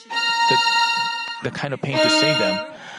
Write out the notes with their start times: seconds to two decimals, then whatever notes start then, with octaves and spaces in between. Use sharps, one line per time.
0.12 A#5 F6
1.94 D#4 F6